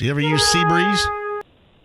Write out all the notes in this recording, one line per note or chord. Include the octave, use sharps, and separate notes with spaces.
A#4
G#4